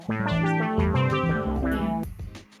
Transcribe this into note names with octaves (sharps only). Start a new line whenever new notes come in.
A2 A3
G3
D4
E3
G4
A3
E2 G2
C3 C4
D3 G4
E3
D3
A3
C2 A3
E3 C4
A3